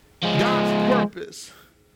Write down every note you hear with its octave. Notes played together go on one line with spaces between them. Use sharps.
F3 G#3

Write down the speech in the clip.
God's purpose,